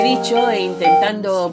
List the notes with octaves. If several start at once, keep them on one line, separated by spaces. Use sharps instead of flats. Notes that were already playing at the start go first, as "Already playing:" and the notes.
Already playing: G4 A#4 D#5 G5
A#4 G5
A#4 G5